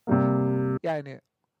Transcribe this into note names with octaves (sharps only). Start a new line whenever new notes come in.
C3 G3 A#3